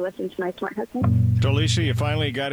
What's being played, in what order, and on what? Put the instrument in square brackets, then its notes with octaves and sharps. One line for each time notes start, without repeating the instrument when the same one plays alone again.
[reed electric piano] F#2 A#2